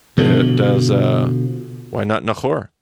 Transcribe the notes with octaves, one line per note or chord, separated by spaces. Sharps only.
B2 D3 F3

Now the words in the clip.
Does, uh, why not Nahor?